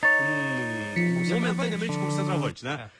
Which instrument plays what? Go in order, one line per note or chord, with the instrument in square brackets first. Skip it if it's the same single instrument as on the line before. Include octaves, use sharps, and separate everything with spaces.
[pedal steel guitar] D#4 C#5 [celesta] A6
[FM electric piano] F3 B6 C#7
[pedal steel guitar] D3